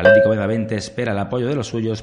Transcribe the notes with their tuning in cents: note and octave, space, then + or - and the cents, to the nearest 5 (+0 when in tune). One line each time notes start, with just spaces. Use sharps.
C#5 -25 E5 +0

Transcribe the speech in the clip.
Atlético Benavente espera el apoyo de los suyos